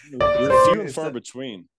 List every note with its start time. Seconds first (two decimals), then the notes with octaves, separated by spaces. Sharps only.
0.20 D5
0.50 C5